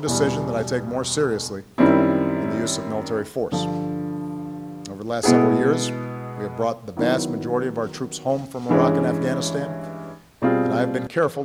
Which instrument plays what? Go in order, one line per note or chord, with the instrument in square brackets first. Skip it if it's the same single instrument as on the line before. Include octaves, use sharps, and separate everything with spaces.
[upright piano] E2 B2 G3
F#2 D#3 G3 C4 E4
G2 D3 F3
B2 G#3 B3 E4 G#4
D#3 F#3 B3 E4
G2 E3 G#3 C#4
B2 G3 C4 F4 G#4